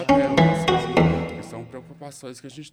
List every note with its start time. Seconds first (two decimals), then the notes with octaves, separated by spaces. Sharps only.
0.09 C#4
0.38 E3
0.68 F#4
0.97 E2